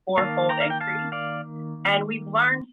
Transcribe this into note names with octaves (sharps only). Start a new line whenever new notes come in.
D#3 A#3 F5 A5
G5 A#5
F5
G5
F5 A5
D5 F5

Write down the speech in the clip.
fourfold increase. And we've learned